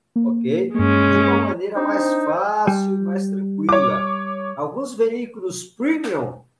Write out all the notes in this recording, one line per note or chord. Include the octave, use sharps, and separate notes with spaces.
A#3
G2 G#3 A#3 C#4
C4 D4 D#4 C5
G3
C#5 D6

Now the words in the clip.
ok? De uma maneira mais fácil e mais tranquila. Alguns veículos premium,